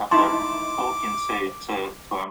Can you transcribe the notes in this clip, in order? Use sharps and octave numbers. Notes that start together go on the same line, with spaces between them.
D#4 E4 A5 C6 D6